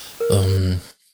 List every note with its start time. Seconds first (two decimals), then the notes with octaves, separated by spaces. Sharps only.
0.20 A#4